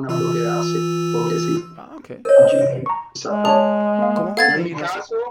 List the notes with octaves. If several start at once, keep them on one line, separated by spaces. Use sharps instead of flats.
E3 F4 E6
A#4 C5 C#5 D#5
A#5 C#6
G#3
G#4 C#5 D5 A5
A#3 F5
A4 F5 F#5 G#6 A6